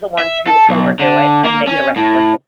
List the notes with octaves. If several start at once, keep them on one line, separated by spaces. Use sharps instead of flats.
E5
A4
B1
D3
A#3
C#4
A2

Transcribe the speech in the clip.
the ones who overdo it and make Yeah. the rest of us look